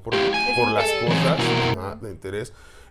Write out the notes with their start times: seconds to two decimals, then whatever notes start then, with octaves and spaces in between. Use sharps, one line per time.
0.13 A3 E4 F4 G4
0.34 G#5
0.80 A4
1.08 E3 F#3 G#3 C4 C#5 G#5
1.38 B2 E4 F#4 A#4